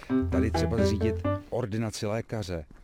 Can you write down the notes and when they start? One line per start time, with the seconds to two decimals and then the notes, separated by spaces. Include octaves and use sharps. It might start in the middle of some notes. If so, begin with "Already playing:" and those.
0.10 C3
0.21 F2
0.32 E2 C3
0.54 E3
0.78 F2 G3
1.01 A3
1.24 G2 D4